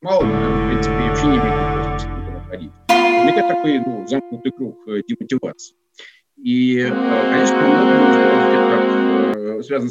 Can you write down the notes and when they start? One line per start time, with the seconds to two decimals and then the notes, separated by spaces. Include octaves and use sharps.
0.20 F1 A2 D3 G#3
2.89 F4 F5 B5 C6
6.82 G#3 A#3 C4 F#4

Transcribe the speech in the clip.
мало, то, наверное, в принципе, вообще не имеет никакого смысла никуда ходить. Возникает такой ну, замкнутый круг демотивации. И, конечно, по многому он устроен с тем, как, связан